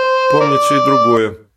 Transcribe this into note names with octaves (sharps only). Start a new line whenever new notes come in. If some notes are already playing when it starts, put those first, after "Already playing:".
Already playing: C5
A#4 D5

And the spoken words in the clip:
Помнится и другое